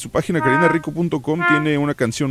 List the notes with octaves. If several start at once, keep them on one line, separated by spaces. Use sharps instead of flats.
D#4
F4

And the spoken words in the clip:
su página carinarico.com. Tiene una canción